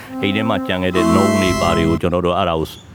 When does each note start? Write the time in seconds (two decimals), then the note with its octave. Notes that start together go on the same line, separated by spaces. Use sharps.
0.04 C4
0.94 A3 E4 F#4 E5 C6 C#6
1.46 G#1 G#2 C3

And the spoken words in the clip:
အိမ်ထဲမှာကြံခဲ့တဲ့နှုံးတွေဘာတွေကိုကျွန်တော်တို့အဲ့ဒါကို